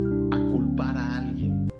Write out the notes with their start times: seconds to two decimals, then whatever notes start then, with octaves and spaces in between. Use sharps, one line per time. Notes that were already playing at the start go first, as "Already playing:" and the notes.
Already playing: C#2 B2 G3 E4 G4
0.11 D4
0.32 D4
0.54 D2 D3 F#3 B3 C#4
1.40 G1 G2 D3 G3